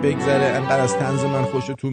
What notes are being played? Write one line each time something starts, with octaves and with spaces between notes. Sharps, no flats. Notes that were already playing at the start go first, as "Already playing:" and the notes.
Already playing: G1 F#2 C#3 E3 B3
F#4 A4
G2 F#3 C#4 G4 B4
A4 C#5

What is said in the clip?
بگذره انقدر از تنز من خوشتون